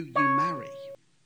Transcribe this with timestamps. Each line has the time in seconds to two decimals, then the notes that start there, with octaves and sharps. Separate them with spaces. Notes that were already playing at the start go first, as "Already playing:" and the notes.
0.15 C#5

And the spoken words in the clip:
you marry.